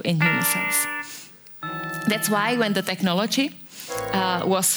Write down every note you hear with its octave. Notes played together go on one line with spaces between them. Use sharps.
D4 A#4
D#3 E3 F#3 A5 E6
A1 C4 E4 A#4 B4 C#5 F5 C#6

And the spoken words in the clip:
in human cells. That's why when the technology uh, was